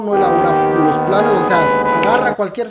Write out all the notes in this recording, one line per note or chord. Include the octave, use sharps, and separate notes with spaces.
D#2 D#3 B3 G4
G#4
D#2 D3 G#3 B3 B4
B4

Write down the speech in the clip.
no elabora los planes, o sea, agarra cualquier